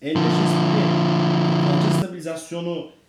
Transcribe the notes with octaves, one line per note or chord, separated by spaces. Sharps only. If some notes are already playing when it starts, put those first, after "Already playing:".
D3 F3